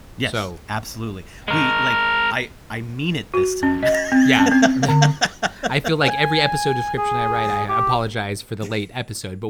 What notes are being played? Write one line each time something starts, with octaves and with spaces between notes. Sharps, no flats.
G#3 A#4
F#4
C#4
D#5
C4
C#4
C4
D3
G#5
G#4
G4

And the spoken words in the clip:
Yes, So absolutely. We like I I mean it this time. Yeah. I feel like every episode description I write, I apologize for the late episode, but